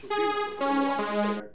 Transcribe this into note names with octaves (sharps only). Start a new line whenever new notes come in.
G#4
C#4
G#3